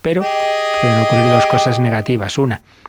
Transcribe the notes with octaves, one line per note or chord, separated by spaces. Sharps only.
G4 G#4 D#5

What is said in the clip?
Pero pueden ocurrir dos cosas negativas. Una,